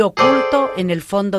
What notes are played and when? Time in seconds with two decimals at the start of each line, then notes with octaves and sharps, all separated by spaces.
0.17 G#4 A4 C5 D5 G5 G#5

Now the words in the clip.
oculto en el fondo